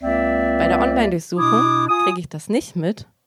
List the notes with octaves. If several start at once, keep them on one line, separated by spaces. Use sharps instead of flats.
C#2 A#3 C4 D5 E5
B2 D4 E4 D6 D#6
F4 G#5 D#6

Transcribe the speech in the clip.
Bei der Online-Durchsuchung kriege ich das nicht mit